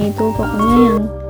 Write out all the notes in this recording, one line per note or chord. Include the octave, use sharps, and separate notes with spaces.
A#5
F6
C#6
A#4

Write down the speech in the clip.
itu pokoknya yang